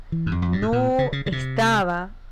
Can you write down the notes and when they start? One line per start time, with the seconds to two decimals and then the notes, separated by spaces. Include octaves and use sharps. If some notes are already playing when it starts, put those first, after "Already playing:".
0.12 E3
0.26 G2
0.32 F2
0.42 F2
0.52 G2
0.62 G#2
0.72 A#2
0.98 C#3
1.12 C#3
1.26 C#3
1.32 C3